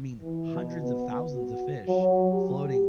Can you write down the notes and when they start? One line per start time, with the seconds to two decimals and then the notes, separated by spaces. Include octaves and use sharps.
0.21 E3
0.54 B2
0.83 B3
1.35 F#4
1.88 F#3
2.33 G4